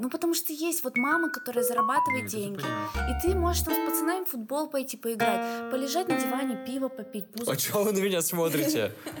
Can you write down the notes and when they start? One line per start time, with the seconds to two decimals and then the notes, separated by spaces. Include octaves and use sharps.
0.96 C#7
1.11 F#6
1.57 B4
1.78 C#6
1.96 B5
2.10 C7
2.63 D#4 D5 A#5
2.95 C#2 A#4 F5 F#5
3.27 D#2
3.69 D#4 E4 A4 E5
5.20 A#3
6.10 C4